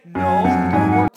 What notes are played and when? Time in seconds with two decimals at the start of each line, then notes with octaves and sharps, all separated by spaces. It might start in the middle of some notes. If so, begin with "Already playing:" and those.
0.15 F#2 G#5
0.43 F2 F#5
0.72 G#2 G#5
0.91 F#5